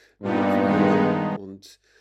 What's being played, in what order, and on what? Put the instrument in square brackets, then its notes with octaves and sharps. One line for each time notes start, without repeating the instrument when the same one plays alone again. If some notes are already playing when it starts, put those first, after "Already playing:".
[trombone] G2 [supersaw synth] A#2 G3 B3 D#4
[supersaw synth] D#3 G#3 B3 D#4